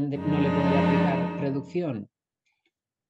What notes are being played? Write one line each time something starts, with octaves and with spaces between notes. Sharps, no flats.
F#2 F3 G#3 D4 D#4